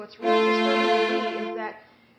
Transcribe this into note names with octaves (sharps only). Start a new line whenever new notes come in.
A3 F4